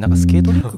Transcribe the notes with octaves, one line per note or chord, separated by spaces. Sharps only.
F2